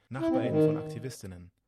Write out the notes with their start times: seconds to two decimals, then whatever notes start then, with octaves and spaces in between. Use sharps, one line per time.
0.20 E4
0.30 C4
0.40 B2
0.50 D#3